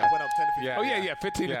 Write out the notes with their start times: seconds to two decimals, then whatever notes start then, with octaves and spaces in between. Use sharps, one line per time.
0.03 G#5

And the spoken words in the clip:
cap went up 10 to 15. Oh yeah, yeah, fifteen Yeah.